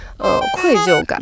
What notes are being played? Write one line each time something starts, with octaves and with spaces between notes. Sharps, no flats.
C5
G5
F#4
G#4
F#5